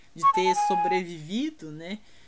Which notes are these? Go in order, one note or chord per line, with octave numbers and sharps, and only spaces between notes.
C#6
A5
A5
G#5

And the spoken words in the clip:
de ter sobrevivido, né?